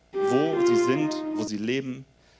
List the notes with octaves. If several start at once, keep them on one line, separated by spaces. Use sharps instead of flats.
G4
F4
D#4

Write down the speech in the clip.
wo sie sind, wo sie leben,